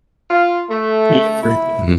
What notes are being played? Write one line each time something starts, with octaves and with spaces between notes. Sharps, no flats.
F4
A3
E4